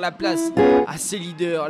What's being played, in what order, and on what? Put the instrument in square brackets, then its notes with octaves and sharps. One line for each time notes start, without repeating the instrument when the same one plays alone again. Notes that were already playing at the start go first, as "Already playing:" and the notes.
[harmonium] E4
[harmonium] B3 C#4 [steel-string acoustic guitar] F4 G#4